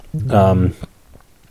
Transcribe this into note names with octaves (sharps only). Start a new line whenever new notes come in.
D#3
G#2
C3
A#2